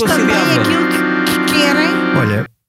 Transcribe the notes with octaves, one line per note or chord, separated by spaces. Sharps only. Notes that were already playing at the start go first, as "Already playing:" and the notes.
D#3 F3 F#3 C4 D4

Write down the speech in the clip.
também aquilo que, que querem Olha,